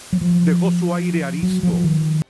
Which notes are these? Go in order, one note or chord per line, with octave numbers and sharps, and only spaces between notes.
F#3
F3
F#3
F3
F3
D#3